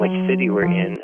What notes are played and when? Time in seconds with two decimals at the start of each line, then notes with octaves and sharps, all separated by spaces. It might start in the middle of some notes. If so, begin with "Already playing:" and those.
Already playing: F#3
0.62 F3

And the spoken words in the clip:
which city we're in.